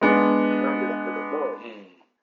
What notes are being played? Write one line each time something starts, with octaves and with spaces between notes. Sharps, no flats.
G#3 B3 D4